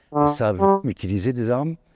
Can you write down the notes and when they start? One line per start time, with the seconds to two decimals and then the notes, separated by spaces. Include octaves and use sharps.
0.15 D3
0.60 G3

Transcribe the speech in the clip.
savent utiliser des armes,